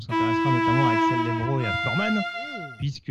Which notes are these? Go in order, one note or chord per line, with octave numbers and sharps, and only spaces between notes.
E4
F5